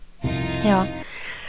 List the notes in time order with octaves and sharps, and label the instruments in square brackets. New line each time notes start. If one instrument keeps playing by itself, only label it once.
[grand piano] C2 [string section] F2 D#4 F4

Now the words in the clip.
Ja.